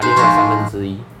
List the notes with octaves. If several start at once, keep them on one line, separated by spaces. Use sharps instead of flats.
G#2 C5
F3 G#3 C#5